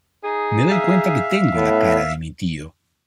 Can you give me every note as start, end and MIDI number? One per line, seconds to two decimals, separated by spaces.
0.25 1.45 63
0.25 1.45 68
0.71 2.13 76
0.71 2.13 77
1.55 1.97 45
1.55 2.02 59